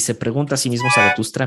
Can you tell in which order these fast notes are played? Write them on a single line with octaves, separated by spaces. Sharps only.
B5 G#5 D6 D5 F#5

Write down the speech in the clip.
se pregunta a sí mismo Zaratustra,